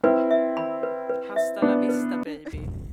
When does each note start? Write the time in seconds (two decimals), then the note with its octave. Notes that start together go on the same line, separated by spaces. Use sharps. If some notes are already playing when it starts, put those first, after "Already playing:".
0.03 C4 E4 B4
0.31 E5
0.57 B5
0.83 B4
1.09 B4
1.36 E5
1.62 B3 D4 B5
1.89 B4